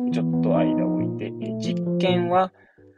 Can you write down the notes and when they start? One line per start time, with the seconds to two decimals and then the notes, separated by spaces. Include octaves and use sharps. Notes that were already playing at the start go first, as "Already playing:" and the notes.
Already playing: B3
0.11 E3
0.33 B3
0.55 D#4
0.77 F3
0.99 A#2
1.21 A#2
1.42 A3
1.64 F3
1.86 F3
2.08 A#2